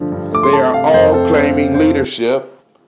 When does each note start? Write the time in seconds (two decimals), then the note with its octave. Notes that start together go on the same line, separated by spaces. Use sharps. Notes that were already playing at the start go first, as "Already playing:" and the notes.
Already playing: G2 D3 F3 A3
0.12 G2
0.33 A3 D6
0.43 C6
0.53 A3 A5
0.73 C3 F5
0.94 F2 C5
1.14 C4 A4
1.33 A3 C5
1.55 C3
1.74 F2 C5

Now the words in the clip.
they are all claiming leadership